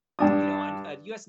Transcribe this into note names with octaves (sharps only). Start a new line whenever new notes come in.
G2 D4 D#6